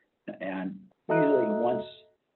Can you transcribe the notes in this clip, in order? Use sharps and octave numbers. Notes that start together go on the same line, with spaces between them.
F#4 A4 D#5 E5 A#5 F#6